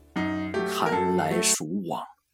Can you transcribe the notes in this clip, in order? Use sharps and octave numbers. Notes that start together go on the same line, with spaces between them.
F#2 D#4
F#3 A3 G4
A#4
F#2 A4
F#3 A3